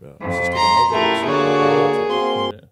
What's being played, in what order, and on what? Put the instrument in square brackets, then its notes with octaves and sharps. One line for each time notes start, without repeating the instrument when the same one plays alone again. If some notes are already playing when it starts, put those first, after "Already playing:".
[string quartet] F2
[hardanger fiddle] A#5 C6
[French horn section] F#2 A#2 G4 [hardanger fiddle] A3 [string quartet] E4 A#4
[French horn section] D3 A#3 [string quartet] F#4 C#5 D5 [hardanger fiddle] G#4
[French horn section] A#3 C4 F#4 [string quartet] C6